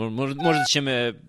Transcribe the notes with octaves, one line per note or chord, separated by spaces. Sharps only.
G5
F#5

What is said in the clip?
možda će me